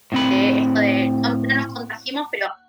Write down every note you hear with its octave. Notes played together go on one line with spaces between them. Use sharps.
A2 C4 B5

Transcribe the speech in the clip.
de esto de no, nos contagiemos, pero